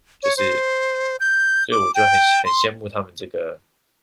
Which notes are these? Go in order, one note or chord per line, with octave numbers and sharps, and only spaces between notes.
C#5
C5
G6
D6
G5
C6